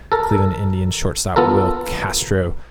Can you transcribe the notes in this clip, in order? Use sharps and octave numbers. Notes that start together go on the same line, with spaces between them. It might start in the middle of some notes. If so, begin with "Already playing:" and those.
A4 A#4
B3 F4 A4 A#4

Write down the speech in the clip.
Cleveland Indians shortstop Will Castro.